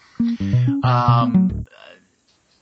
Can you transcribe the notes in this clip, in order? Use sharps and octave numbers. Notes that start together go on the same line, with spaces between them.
A#3
G2
B2
C#4
B2
B2
B3
F#3
D1